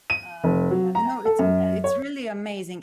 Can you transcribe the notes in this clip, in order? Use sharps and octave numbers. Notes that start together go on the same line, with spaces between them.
D#7
F1
F#3
A#5
A4
F#2
C#5